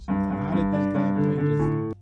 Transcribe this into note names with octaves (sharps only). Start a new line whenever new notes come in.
G2
G2
G2
D4
G2
D3
D3
A2